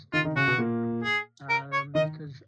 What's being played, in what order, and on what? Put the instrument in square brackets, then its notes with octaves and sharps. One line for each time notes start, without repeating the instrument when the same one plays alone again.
[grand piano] D#3 D#4 [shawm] F4
[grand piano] D#3 D#4
[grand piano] C#3 C#4 [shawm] F#4
[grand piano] B2 B3
A#2 A#3
[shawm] G#4
A#4
C#5
[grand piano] D#3 D#4 [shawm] D#5